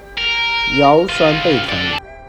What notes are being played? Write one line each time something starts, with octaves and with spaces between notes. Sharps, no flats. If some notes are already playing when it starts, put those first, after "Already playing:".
A#4
C#2 F4
A4 D5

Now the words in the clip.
腰酸背疼，